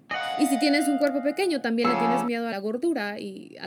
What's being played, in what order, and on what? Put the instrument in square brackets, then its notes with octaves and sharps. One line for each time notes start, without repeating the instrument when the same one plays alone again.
[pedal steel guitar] D#5 F#5 [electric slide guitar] F5 G#5
[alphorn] C#3 [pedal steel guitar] F3 G#4 A4 [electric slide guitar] A3 F#5 [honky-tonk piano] E6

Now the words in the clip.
Y si tienes un cuerpo pequeño, también le tienes miedo a la gordura y a